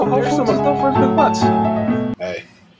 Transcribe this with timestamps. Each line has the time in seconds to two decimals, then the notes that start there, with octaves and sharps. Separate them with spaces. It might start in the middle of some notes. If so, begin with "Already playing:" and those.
0.02 C#3 G#3
0.25 F#5
0.48 C#3 E5
0.51 G#3
0.59 G#5
0.64 F#5
0.79 G#5
0.95 A2 F#3 A3 A5
1.18 A5
1.41 A2 F#3 A3 G#5
1.53 G#5
1.64 E5
1.76 D#5
1.88 B2 A3